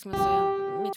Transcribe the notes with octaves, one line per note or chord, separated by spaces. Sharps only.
G4